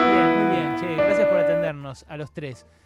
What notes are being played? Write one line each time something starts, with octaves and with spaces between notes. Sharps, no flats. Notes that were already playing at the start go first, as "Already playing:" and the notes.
Already playing: B3 E4 F#4
D4